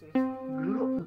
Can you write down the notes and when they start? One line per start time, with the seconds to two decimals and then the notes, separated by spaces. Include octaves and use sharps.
0.15 C4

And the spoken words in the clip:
terus. Dulu